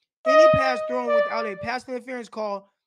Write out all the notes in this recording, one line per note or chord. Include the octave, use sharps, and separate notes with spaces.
D#5
D5